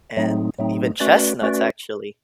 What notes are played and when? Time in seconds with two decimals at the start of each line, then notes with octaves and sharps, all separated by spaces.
0.17 A2 F#3 A3 C4 D#4
0.58 A2 F#3 A3 C4 D#4
1.00 A3 C#4 F#4 B4 D5
1.42 A3 C#4 F#4 B4 D5